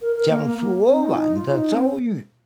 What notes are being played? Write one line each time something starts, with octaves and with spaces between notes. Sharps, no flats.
A#4
A#4
A#3
A#3
A#3
C4
D#4
F4
D#4
F4
D#4
C4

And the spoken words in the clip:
将昨晚的遭遇